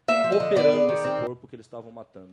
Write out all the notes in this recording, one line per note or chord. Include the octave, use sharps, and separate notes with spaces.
A#3 E5
F3
D#5
D3
B3 D5
G#3
D#3
C4